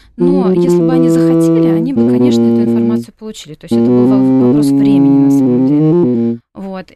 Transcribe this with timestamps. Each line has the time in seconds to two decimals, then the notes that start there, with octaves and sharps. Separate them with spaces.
0.20 F3
0.33 F#3
0.44 F#3
0.56 F3
0.67 F3
0.80 E3
0.91 E3
1.96 A#2
2.08 B2
2.20 B2
2.30 A#2
2.66 A#2
3.71 A#2
3.88 B2
4.06 C3
4.40 B2
4.53 D3
4.64 C#3
5.41 C3
5.46 B2
5.58 C3
5.69 D3
5.80 D#3
5.92 F3
6.04 B2
6.15 A#2